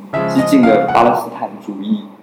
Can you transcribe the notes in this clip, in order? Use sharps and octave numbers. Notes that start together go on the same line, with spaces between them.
C#3 F3 G#3 E5
D#5
F5
F#5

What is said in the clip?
激进的巴勒斯坦主义，